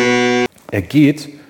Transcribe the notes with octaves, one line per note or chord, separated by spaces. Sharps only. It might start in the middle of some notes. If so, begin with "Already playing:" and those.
Already playing: B2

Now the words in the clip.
Er geht